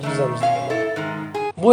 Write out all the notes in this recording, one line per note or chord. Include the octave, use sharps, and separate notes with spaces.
D#3 A3
C4 C#4 F5
E4 A4
G#2 D#3 G#3
G#4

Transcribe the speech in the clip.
kirgizamiz degan ma'no. Bu